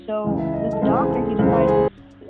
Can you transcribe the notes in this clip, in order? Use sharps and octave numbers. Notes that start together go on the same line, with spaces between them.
C#2 C#3 E3
E5
D#5
A4
C#2 C3 E3 C5
G#4
A4
C#2 C#3 E3 C5
C5
G#4